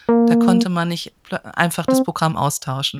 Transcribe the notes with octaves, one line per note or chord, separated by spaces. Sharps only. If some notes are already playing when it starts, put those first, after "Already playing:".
A#3
C4